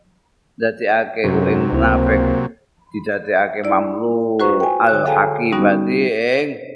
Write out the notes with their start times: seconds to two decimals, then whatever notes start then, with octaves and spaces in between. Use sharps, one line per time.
1.24 F#2 C3 F#3
1.72 C#2 A#3 C4 E4
3.64 E4 D5
4.39 F4 F#4 B4 C5 A#5 C#6
4.60 G5 G#5
4.87 D3 C#5 F#6
5.05 G#4 A4 F5 G5 G#5 A#5
5.52 G3 B3 C#4 D#4 F#4